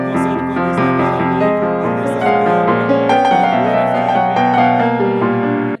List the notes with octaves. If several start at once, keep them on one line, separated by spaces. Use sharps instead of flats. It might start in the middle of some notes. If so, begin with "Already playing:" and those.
Already playing: C3 F3 D5
F2
F2
F3
C3
F2
F2
G#3 D#5
F3
A#2
C#4
F#5
G#3 F5
F3
A#2
C#4
B3 G5
G5
F#3 F#5
F5
B2 E5
D#5
B2 E5
B3 F5
G5
F#3 F#5
B2 G5
F#5
B2 F5
A#3
G3
A#2
D4